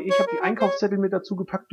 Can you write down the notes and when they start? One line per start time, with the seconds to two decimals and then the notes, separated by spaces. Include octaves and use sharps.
0.10 C#5
0.27 A#4
0.40 F#4
0.60 C5
0.66 C#5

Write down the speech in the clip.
Ich habe die Einkaufszettel mit dazu gepackt.